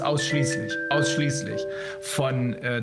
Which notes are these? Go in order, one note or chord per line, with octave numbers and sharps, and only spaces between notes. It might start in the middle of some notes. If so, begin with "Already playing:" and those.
Already playing: E4 B4 D5
A6
E4 B4 D5 B6
A6
G6
E4 B4 D5 G6
G4 D5
G4 D5